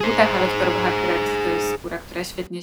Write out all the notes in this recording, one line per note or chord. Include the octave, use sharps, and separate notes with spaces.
G#4 C5